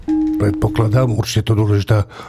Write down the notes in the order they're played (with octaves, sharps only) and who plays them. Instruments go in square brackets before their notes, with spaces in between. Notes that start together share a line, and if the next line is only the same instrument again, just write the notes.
[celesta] D#4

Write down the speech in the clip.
Predpokladám, určite to dôležitá